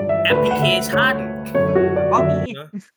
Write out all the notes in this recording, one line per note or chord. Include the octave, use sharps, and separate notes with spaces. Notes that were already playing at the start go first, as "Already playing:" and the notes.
Already playing: G2 E3 D5
E5
D2 D3 B4
F#5
E5
D2 D3 C#5
F#2 D3 C#5
F#4
D5
F#2 D3 E5